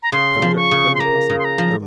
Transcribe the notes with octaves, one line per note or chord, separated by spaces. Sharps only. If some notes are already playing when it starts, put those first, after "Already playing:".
A#5
C#3 C6
F3
C#6
C#3
C6
A#3 A#5
C#3
C6
A#5
F3